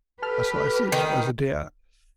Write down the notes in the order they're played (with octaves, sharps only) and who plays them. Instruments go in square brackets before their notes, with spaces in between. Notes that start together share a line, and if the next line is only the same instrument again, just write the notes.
[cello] G4 B4 [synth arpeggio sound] A4 F6
[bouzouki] D#3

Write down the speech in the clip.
was weiß ich, also der